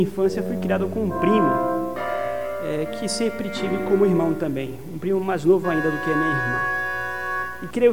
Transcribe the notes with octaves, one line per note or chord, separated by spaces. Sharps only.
F#2
C2 E4 F4 C5
C3 D5 D#5 F5 B5
A3 A#3
G2 D#4 F#4 F#5
F#4 B4 C#5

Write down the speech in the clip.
infância fui criado com um primo, é, que sempre tive como irmão também. Um primo mais novo ainda do que a minha irmã. E creio